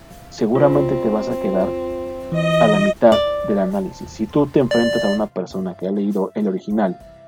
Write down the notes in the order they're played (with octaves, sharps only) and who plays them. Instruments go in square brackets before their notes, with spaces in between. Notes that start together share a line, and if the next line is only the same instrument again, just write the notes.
[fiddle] C4 [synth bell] F4
[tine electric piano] E3 [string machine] D#5
[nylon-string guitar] D5
[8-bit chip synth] D5